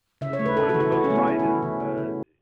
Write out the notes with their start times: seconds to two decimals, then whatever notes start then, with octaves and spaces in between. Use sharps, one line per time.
0.21 C#3 E5
0.33 C#5
0.39 A3
0.45 B4
0.57 C#3 A4
0.69 E3 F#4
0.80 E4
0.92 C#3 F#4
1.04 C#4
1.10 A3
1.15 B3
1.27 C#3 C#4
1.40 E4
1.45 E3
1.63 C#3
1.80 A3
1.98 C#3